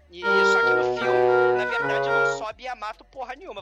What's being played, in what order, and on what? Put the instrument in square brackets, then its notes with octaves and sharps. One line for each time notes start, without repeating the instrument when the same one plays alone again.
[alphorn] G3 [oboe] A#4
[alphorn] B2
[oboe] A#4
[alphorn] B2 [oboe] G4
[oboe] A#4
B4
A#4
[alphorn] C#3 [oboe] B4
[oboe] A#4